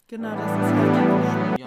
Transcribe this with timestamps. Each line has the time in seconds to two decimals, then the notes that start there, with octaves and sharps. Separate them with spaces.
0.18 A2 E3 G3 B3 D4
0.99 A2 F#3 B3